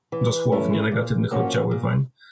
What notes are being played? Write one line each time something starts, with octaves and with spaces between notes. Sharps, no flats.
E3
A3 C#4 E4
A#2
F3 A#3 C#4 F#4
A#2